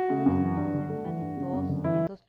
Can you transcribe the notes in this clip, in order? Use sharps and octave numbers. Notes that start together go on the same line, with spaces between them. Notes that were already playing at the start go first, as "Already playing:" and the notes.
Already playing: F#4
C#3
F#2
E3
G2
G1
A3
E3
G2
C#3
F#2
G1
E3 E4